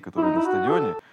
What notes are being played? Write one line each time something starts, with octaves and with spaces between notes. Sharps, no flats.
E4
D#4
E4
F#4
A4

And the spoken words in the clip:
которые на стадионе,